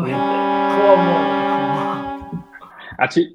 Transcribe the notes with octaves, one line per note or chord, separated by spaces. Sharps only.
G3 C#4 G#5